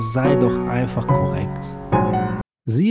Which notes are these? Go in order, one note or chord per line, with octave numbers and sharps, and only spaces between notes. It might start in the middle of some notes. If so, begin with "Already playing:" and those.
Already playing: C#6
B1 B2 F#3
C#2 C#3 F#3 B5
A#1 G#2 F#3 G#5
F#5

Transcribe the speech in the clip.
sei doch einfach korrekt. Sieh